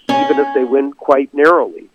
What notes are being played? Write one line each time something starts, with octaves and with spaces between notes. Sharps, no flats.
C#4